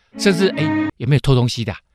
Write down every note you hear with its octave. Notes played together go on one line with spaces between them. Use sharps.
A3 C#4
G#2 C#3 D#4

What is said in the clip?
甚至哎，有没有偷东西的？